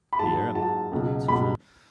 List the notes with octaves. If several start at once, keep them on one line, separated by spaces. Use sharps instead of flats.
B5
G#2 F#3 A5
G#2 F#3 A5
C#2 B2 F#3
C#2 B2 F#3 B5